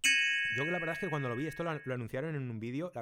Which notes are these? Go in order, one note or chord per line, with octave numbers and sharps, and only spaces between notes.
G#6 A#6 C#7 D#7 E7 F#7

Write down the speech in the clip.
Yo la verdad es que cuando lo vi, esto lo, anunciaron en un vídeo, la